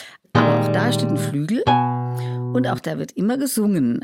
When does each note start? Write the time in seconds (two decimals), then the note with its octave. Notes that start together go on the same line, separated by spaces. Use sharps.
0.35 A#2 D#3 G3 G#3
1.67 B2 G#5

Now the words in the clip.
Aber auch da steht ein Flügel und auch da wird immer gesungen.